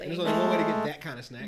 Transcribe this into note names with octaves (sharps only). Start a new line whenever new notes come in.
G#3 A3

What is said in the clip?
And there's only one way to get that kind of snack.